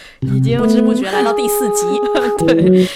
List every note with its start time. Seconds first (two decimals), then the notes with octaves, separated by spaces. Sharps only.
0.22 C3
0.59 A3
1.13 G#4
2.40 E3
2.62 F#3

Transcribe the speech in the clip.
已经不知不觉来到第四集，对，